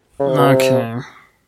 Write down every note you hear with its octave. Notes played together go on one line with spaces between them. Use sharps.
C#3
C3
B2
C3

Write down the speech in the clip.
Okay.